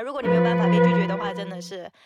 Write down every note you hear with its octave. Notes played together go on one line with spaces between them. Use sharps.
F3 B4